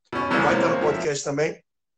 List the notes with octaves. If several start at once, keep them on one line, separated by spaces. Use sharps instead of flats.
B2 C#4
E2 C3 E3 G3 G#3 A#3
A#3 C4 C#5
F3 E5